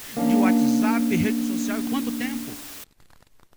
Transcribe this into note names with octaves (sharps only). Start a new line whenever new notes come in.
A#3 C#4 D4